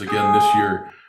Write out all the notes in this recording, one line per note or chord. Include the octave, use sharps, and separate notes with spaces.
A3 G#4 G#5 D#6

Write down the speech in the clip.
again this year